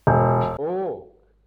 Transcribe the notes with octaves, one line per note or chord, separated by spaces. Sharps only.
E1